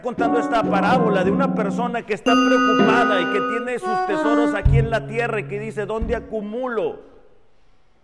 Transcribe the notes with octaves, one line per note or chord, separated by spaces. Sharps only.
C#4 D4 F#4 A4
F#3 D#4 F#4 G#4 B4 C5
E3 A3 B3 F#4 C5 C#5
F#3 A3 C4
C4 B4 D#6 F7
G3 A#3
F#4
D#4
D4
C#3
C#4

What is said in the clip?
contando esta parábola de una persona que está preocupada y que tiene sus tesoros aquí en la tierra y que dice, ¿dónde acumulo?